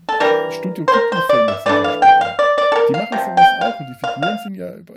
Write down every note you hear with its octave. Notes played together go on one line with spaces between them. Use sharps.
A4
E3 G3 D4 A#4
C5
A#4
C5
D5
E5
E3 A3 D4 D5
F5
G5
F5
D5
D5
A4
A#4
F5
C3 F3
G5
F5
F5
F5